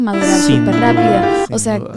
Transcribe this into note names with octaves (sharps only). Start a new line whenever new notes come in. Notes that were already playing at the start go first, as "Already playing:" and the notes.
E4
D4
E4
F4
G4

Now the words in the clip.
Madurar súper rápida. O sea, duda.